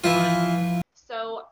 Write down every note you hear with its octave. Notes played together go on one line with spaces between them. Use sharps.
E3 F3 E4 F4